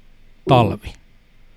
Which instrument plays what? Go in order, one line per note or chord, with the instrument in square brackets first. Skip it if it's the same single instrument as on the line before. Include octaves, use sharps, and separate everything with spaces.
[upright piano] E2 C#3 F#3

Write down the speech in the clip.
Talvi.